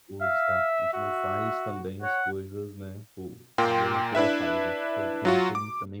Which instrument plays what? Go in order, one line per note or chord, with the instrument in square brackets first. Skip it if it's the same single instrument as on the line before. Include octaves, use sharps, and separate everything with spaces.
[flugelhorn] E5 [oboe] F5
[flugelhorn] F#4 [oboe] E5
[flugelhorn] C#5 [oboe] F#5
[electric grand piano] A#2 A#3 G5 C6
D4 E4 B4 E5
F#3 F4 F#4
D6